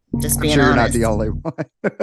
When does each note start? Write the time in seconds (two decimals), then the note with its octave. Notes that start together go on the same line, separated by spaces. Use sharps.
0.13 D#1 C#3 A#3